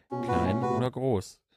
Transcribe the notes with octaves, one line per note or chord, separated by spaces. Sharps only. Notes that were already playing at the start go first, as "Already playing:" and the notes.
B2 C#4
A#2
F#4 B4
A2
A#2 C#4
C3 F#4 B4
B2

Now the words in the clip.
klein oder groß.